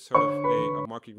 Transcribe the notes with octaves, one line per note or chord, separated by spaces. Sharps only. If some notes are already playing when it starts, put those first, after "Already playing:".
D3 C#5 C#6
B4 B5
D3